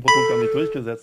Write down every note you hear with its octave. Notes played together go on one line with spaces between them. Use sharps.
A4 B5